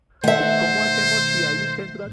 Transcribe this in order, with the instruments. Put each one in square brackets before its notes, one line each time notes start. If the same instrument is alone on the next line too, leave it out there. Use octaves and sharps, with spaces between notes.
[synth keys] B2 D#3 A3 [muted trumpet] C5 [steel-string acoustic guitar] E5 F#5